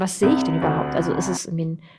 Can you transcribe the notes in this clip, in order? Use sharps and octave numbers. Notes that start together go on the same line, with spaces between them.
C2 C3
D2 D3